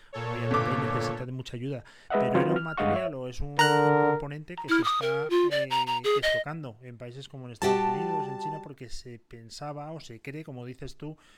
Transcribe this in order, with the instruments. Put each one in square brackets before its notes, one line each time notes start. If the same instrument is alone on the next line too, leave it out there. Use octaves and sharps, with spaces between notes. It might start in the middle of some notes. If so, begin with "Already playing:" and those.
[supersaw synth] A#2 A4 C#5
[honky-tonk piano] G1 D6
[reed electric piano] G#3 B4 D#5 E5 F#5
D#3 F#3 C4 F4 F#4 B4
F6
G2 G#3 D#5 F5 F#5 C#6
C#5 E5
[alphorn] D3 [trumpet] A#4 [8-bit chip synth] A#5 F#6
[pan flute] E4
D#6
A#4
F4
D5
A#5
A#5
G#4
D#5
[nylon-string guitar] G3 F#4 G4 [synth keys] A5